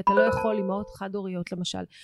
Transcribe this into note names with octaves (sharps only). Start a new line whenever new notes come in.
B5
C5
A#4
A5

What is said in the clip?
אתה לא יכול, אימהות חד הוריות למשל,